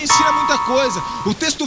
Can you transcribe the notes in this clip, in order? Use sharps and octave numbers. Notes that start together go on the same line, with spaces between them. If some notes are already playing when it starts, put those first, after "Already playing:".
A#5 B5 C#6 D#6 E6 A6